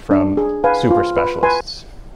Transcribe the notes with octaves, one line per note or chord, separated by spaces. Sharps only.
D4
G#4
B4 F5 G#5
F4
B4
B4 G#5 C6